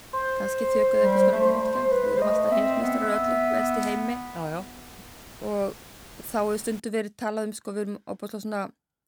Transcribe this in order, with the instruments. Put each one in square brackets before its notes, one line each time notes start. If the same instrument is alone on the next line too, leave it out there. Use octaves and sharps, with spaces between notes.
[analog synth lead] C5
[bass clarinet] G3
A3
A3
[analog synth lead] B4
C5
[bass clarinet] A3 [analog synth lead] D#5
[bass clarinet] C4 [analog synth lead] E5
[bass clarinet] B3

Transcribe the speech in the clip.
kannski þjökuð eitthvað skona mínum átkjönd. Við erum alltaf heimsmeistarar öllu, best í heimi. Já, já. og þá hefur stundum verið talað um sko við erum ábúinlega svona,